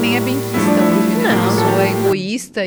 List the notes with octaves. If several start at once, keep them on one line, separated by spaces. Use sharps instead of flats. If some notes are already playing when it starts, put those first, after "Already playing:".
Already playing: A2 G3 A#3 E4
G2 F3 A3 E4
D4
E4
E4
A2 F3 A#3
A4
G4